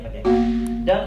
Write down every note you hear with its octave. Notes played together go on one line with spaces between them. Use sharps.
A#3 B3 F#4